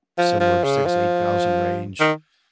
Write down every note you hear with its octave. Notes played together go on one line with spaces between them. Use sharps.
F3
F3
C#3
F3
D#3